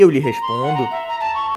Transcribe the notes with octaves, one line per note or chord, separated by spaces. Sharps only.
A#5
C6
F#5
A#5
E5
A#5
A5
C#6